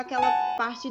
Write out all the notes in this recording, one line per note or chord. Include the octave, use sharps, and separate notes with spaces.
G#5
F#5 A5